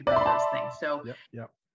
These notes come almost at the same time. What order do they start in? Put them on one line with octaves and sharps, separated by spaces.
D5 E5 C6 B5 A5